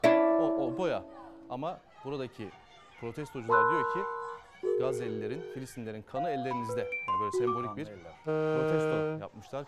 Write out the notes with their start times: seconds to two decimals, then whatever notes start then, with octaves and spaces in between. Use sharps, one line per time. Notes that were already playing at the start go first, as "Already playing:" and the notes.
0.04 C#4 D4 E4
3.49 A#4 A5 B5 C6 E6 F#6
4.63 F#4 G#4 A#4
6.16 F5
6.51 B5
6.69 B4
6.92 D7
7.08 C6
7.33 F#4
7.47 D6
8.27 D#3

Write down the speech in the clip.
O, o boya. Ama buradaki protestocular diyor ki Gazze'lilerin, Filistinlerin kanı ellerinizde. Yani böyle sembolik Kanlı bir eller. protesto yapmışlar.